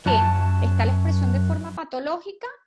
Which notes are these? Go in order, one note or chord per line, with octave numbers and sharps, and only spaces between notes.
F#2 F#3 A5